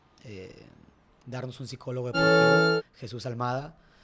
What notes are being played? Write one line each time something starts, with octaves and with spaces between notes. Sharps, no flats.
E3 C#4 A4 F6